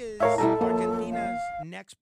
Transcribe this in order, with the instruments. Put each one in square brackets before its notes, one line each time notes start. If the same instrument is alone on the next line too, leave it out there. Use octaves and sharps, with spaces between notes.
[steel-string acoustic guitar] A2 [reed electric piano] A#4 C#5 E5 [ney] F5
[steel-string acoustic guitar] B2 G3 E4 [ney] A4 [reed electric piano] A#5
[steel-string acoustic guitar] F#2 F3 [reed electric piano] A#3
[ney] F5